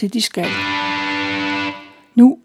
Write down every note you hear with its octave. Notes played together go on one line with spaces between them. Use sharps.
D4 B4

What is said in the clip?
det, de skal. Nu